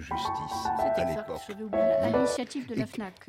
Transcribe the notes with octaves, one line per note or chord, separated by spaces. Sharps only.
G5 B5
A5 C#6
G5 B5
F#5 A5
E5 G5
C#5 E5
B4 D5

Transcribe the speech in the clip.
justice à l'époque. À l'initiative de la FNAC.